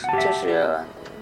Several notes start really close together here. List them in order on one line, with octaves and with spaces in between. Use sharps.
F#5 A5 G4 E5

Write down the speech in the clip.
就是